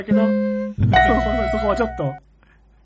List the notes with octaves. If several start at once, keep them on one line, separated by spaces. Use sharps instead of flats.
G#3 C5
G#1 G#2 B2
B1 E5 F#5 A#6